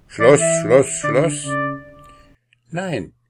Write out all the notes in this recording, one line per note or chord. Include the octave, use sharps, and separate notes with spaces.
E3 D5
E5
D3 D5
C#3 D5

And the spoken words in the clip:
Schloss, Schloss, Schloss? Nein,